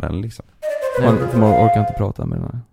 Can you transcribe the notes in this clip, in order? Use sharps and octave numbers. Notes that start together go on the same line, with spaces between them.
D#5
D5
C5
B4
G#4
F4
C5
F5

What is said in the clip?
den liksom? För man, för man orkar inte prata med den här.